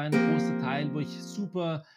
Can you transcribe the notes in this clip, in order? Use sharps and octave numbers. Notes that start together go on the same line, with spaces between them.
F3 A#3 C4 G4 A#4